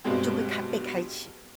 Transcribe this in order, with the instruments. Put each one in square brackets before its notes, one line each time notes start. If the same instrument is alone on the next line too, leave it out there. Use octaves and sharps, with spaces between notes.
[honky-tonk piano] G2 B2 G3 G#3 C4